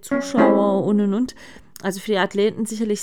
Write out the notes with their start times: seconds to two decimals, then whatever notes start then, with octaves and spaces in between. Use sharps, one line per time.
0.11 C#4
0.37 A3 C4 C#4 E4 G4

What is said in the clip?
Zuschauer und und und. Also für die Athleten sicherlich